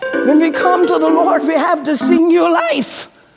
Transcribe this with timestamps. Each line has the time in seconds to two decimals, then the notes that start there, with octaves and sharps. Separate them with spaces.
0.02 C5
0.13 C#4 E4 G4 B4 C#5
0.54 C5
0.60 A4 B4
0.84 A#4
1.07 D4 F#4 A4
2.01 A3 C4